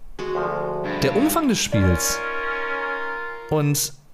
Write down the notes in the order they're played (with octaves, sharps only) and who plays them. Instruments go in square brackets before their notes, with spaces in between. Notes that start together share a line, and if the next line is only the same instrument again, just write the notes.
[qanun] G#3 F#4
[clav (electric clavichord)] D2 F3
[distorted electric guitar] G2
[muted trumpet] C#4 [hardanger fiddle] D#4 A#4 [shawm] F4 [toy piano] D5